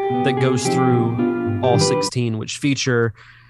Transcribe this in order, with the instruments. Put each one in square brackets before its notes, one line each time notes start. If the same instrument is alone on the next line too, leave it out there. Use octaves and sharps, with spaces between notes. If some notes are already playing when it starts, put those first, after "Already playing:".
Already playing: [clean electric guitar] G4
B2 B3
C3 G#4
F3 C4 D#4 G4
B2
B3 D4 F4
G#2
G4
D#3 G3 D4
B4